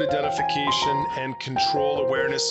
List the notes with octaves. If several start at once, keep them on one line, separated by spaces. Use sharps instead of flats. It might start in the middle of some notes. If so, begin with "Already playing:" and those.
Already playing: C5 C#5
F5
G5
G#5
C6
A#5
G5
C5
C5
A#4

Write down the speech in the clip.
identification and control awareness